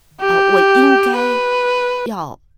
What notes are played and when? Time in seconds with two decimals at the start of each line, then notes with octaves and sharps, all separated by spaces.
0.21 G4
1.17 B4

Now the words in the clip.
呃，我应该要